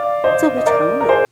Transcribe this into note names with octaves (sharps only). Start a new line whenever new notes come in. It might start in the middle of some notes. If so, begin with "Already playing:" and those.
Already playing: D5 F5
C5 D#5
D#5
A#4 D5
A#4
G#4 C5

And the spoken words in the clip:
作为常人。